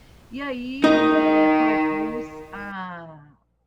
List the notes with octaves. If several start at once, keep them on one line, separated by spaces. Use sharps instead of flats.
D#3 D#4 D#5